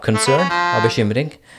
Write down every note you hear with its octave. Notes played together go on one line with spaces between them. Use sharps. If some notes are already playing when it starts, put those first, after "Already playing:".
A3
B3
C#4
F3